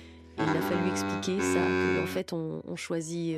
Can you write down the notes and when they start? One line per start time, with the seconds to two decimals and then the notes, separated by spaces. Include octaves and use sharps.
0.39 A2
0.46 G2
0.54 F#2
0.62 G2
0.72 G2
1.38 F#2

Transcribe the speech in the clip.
et il a fallu expliquer ça, qu'en en fait, on, choisit.